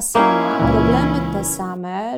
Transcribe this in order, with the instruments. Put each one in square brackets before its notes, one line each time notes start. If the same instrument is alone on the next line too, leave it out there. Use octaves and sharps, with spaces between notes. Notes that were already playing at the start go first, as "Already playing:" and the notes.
[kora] A#3 D#4 F5 [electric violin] C#4 E4
[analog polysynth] C#2 A#2 E3